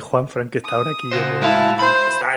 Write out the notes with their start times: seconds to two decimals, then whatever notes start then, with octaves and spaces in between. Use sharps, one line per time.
0.64 D#6
1.11 C#3 F#4 C5
1.42 G#3 E4 F#4 F5 A5
1.79 C5 B5